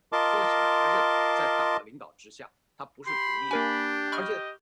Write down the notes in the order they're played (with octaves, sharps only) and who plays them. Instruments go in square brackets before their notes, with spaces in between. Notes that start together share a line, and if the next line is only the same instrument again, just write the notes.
[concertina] F4 A#4 D#5 A5 C6 D6
[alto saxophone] G4 [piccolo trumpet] B5 [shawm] C6
[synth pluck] A#3 A#4 G#5 [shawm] D4 [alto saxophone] G4
[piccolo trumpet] D#5 [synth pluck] B5 C#6 F6